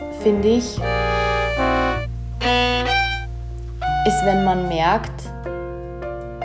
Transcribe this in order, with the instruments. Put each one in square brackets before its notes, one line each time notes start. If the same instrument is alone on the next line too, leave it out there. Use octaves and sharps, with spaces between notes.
[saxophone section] F3 G#3
[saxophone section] G4 A#4 [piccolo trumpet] G#4 [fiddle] D5
[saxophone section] A3 D#4 E4 [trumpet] C4 [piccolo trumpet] F#4
[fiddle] B3
G5
[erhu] F#5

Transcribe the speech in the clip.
finde ich, ist, wenn man merkt,